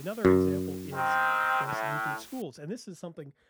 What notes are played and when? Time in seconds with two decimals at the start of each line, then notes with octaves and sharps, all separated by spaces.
0.25 F#2
0.93 D#3 C4
1.64 A2